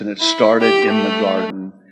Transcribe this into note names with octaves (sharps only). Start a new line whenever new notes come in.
E4
G4
A3